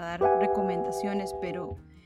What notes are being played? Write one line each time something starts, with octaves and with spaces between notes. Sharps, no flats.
G4 B4 E5 F#5 G#5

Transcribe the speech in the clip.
dar recomendaciones, pero